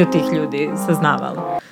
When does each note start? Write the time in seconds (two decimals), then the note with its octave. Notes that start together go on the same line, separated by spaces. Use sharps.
0.01 G#3 C4 D#4
0.67 G3 C4 A#4
1.36 D3 E3 F3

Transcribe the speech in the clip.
od tih ljudi saznavala?